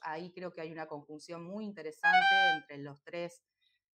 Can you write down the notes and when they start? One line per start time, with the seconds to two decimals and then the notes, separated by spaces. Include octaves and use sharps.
2.04 G#5
2.13 F#5
2.21 G5